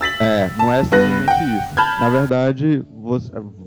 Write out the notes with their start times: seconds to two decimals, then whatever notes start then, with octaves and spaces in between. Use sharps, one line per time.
0.01 E6 A6 B6 F#7
0.59 A5
0.92 G2 B3 B4 F#6 A#6
1.28 F#5 G5
1.77 A5 B5 F6 G6 G#6